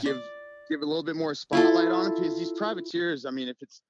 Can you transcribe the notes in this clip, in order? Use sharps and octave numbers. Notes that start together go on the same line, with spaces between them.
D5
E4 F4 A4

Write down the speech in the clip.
give give a little bit more spotlight on them because these privateers, I mean, if it